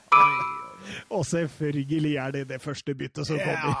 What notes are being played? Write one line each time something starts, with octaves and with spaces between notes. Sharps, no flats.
B5 D6 E6 D7 D#7